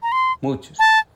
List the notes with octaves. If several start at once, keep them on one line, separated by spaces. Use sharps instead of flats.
A#5
C6
A5